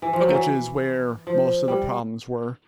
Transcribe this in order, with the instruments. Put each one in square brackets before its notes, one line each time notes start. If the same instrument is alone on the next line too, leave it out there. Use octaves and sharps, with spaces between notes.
[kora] E3
F3
F#3
E3
F3
G3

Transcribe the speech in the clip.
Okay. which is where most of the problems were.